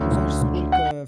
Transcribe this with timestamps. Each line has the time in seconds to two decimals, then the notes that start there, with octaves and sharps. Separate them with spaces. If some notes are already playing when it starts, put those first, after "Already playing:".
Already playing: D2 C#4
0.11 D2
0.42 D2
0.72 F#5